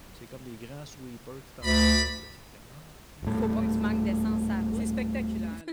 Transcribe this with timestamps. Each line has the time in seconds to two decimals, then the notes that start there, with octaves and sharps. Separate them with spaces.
1.63 D2 D5 B5
3.23 D#1 A2